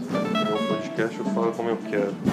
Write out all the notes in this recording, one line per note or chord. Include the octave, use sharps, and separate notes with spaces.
D5
A4
E5
E5
C#5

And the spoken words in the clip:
Né? No meu podcast eu falo como eu quero.